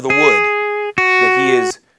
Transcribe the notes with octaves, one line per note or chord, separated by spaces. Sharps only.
G#4
F#4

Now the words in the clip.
the wood that He is